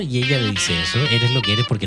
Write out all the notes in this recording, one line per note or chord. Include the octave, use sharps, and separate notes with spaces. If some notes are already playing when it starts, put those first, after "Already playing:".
C4
F3
F#3
A#4
D5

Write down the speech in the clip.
y ella le dice eso. Eres lo que eres porque